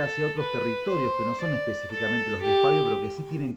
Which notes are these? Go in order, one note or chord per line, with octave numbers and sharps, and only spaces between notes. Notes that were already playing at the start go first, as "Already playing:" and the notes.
Already playing: A4
B4
C5
D5
A4
G4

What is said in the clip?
hacia otros territorios que no son específicamente los de Fabio, pero que sí tienen